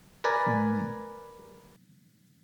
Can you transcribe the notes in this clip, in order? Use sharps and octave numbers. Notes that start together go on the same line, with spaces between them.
A#4 B4 D5 G#5